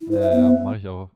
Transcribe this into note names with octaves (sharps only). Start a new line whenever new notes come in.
E4
C5
E5
B3